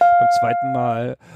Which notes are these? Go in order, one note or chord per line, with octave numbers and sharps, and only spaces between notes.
F5